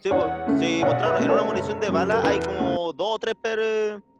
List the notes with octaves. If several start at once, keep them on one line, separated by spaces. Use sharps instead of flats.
E2 C#5 F#5
C#3 A3 C#4
B1 C#5 F#5
B4 E5
B2 A3 C#4
A4 C#5
F#1
F#2 F#3
A4
E2 B4
C#3 A3 C#4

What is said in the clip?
Sí, sí, mostraron, en una munición de bala hay como dos o tres per,